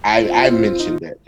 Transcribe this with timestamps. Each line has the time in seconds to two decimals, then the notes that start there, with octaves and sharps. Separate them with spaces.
0.22 C4 F4
0.50 C4
0.80 D#4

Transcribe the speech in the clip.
I, I mentioned it.